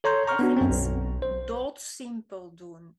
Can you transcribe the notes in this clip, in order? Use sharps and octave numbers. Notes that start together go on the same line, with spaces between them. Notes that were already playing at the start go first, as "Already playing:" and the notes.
A4 C#5 A#5 C6 G6
A#5 C#6 F6
B3 D4 F#4
F#2 C4
B1
C5